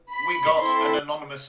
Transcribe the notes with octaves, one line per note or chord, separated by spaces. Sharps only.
B5
C4 E4 A4 C6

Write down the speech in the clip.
we got Yes. an anonymous